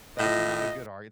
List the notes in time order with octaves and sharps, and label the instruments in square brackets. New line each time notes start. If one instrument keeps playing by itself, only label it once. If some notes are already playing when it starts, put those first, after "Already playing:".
[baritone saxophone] A2 [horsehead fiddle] F4 D#5